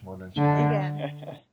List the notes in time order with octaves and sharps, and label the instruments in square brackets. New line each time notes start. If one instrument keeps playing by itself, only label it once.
[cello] D3